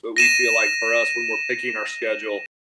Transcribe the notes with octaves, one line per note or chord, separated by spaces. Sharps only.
A#6 D#7 E7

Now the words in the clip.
But we feel like for us, when we're picking our schedule,